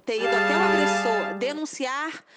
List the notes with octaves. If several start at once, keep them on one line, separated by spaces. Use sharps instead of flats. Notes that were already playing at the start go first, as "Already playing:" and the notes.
G3 G#4 F5 A5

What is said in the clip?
ter ido até o agressor denunciar